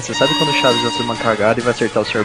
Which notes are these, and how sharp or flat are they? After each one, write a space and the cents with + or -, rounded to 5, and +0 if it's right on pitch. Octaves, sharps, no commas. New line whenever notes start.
D4 +0 A#5 +20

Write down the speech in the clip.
Você sabe quando o Chaves vai fazer uma cagada e vai acertar o Sr.